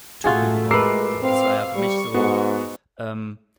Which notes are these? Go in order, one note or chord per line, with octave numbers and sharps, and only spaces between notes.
A1 A3 F4 F#4 G#4
G#3 A#4 B4 D6 E6 C7
C4 F5
G3 C#6
G#2 B3 F#4